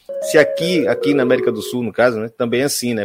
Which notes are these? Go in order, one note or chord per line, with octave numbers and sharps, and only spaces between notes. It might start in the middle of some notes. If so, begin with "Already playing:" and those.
C#5
D#5
C#5
B4
A#4
F#4
A#4
G#4
F#4
G#4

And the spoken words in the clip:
Se aqui, aqui na América do Sul, no caso, né, também é assim, né?